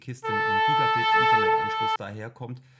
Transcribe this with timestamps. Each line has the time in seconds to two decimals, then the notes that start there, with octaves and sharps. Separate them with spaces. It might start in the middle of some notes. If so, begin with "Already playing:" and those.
0.25 A4
1.44 A4